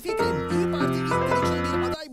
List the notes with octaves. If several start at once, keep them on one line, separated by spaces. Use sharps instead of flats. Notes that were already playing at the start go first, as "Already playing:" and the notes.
A4
F2 A#4
F3
C3
F2 B4
C5
B4
F2
F3